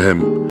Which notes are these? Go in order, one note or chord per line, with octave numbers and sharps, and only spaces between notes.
D#2 D#3 G3 G#3 G#4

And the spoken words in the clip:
hem.